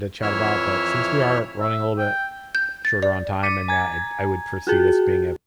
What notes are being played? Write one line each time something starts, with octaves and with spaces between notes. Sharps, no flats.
F2 E3 E4 C#5 E5 F6
E5
G5
G6
A6
D5
D6 A6 B6 C#7 D#7
G#5 A#5 G#6
F4 F#4 G#4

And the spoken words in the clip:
to chat about, but since we are running a little bit shorter on time and that I, I would foresee this being a